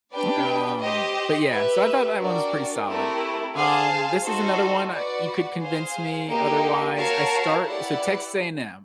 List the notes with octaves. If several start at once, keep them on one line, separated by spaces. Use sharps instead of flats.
D4 G4 B4 D5 G5
G4 C5 D#5
G4 B4 E5
D4 F#4 A#4 D5 G5
A3 C4 E4 G4 A#4
G#4 C5 F5 A5
D#4 F#4 A4 C5
F#4 B4 D5 F#5
G#4 C5 F5
A#3 D#4 G4
F#4 A#4 C#5 F5 A5
E4 G4 B4 D5 F#5